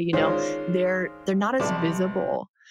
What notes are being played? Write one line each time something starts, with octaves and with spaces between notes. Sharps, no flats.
D#3 G#3 C#4 D4 F4 C5
B1 C3 D5 A5